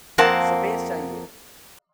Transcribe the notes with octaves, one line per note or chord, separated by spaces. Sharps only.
F2 A#3 C4 F#5 A5